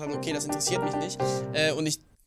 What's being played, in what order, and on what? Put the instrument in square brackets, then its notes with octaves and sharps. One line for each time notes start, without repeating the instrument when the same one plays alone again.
[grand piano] D4
C3 G3 A#3 C4
D4
D4 G4
C3 G3 A#3 G4
A#4
D4 G4
D4 G4
C3 G3 A#3 G4 C5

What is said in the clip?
hat, okay, das interessiert mich nicht. Mhm. Äh, und ich